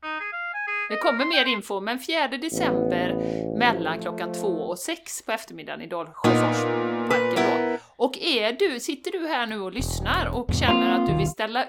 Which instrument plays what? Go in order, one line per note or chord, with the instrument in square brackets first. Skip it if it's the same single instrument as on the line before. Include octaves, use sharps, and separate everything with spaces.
[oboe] D#4
G#4
F5
G#5
G#4
D#5
A#4
C6
G5
C6
[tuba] A1 [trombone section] B3
[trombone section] F3 A3
[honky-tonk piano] A#2 [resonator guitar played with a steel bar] B3 D#4
[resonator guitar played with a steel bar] B4
B3 E4 A#4
[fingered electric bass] E1
E2 G#2 C3
[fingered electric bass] A#3 C4 [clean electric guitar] F4
[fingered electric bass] E1 C2 D#3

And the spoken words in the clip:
Det kommer mer info, men 4 december mellan klockan 2 och 6 på eftermiddagen i Dalsjöforsparken då. Och är du, sitter du här nu och lyssnar och känner att du vill ställa